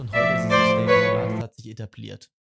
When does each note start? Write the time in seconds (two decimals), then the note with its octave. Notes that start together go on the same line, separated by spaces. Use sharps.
0.13 A2 F3 A3 D5 E5
0.50 C5 D5
0.87 B4 C#5